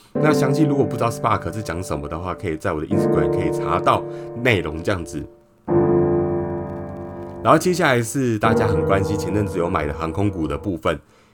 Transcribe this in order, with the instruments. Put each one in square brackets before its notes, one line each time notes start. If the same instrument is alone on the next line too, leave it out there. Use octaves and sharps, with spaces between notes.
[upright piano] D3 G3 C4
D3 F3 A#3 D#4
G1 F2 D3 F3
F1 D#2 D#3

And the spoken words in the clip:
那详细如果不知道 Spark 是讲什么的话，可以在我的 Instagram 可以查到内容这样子。然后接下来是大家很关心前阵子有买的航空股的部分。